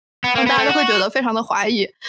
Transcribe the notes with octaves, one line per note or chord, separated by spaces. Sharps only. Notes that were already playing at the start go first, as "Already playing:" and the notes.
B3
A#3
B3
A3
F#4